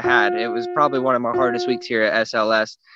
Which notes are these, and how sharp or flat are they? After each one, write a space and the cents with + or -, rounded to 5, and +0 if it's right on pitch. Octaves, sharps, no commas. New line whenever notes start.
F4 +35
F4 +40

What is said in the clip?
had. It was probably one of my hardest weeks here at SLS.